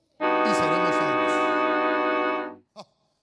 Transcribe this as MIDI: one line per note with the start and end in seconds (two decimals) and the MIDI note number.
0.21 2.54 43
0.21 2.54 59
0.21 2.54 63
0.21 2.54 66